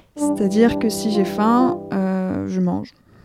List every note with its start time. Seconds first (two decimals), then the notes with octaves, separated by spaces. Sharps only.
0.17 G2 E3 G3 D4
0.65 D4
1.12 F4
1.59 F4